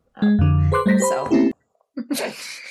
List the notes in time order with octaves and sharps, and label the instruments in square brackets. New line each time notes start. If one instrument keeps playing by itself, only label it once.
[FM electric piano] G#3
F2 D3
G#4 B4 C5 C6 D6 F#6
G3 A3 C5 A#6 B6
G4 C5 B5
A3 A#3 C4 C#4 E4 G4